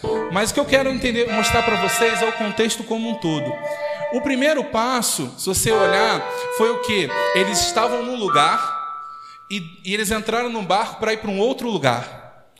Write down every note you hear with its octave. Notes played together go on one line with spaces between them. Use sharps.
A3 B3 D#4
B4 D5
G1 A3
G1 C7
E5 F5 G5 A#5 D6 E6
D5 E5 A5
G4 A4 C5 D5 G5 A5
B4
B4 D5 A#5 B5 F#6
F4
B4 D#5
D6 E6 F6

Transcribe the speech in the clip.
Mas o que eu quero entender, mostrar para vocês é o contexto como um todo. O primeiro passo, se você olhar, foi o que? Eles estavam num lugar e, e eles entraram num barco para ir para um outro lugar.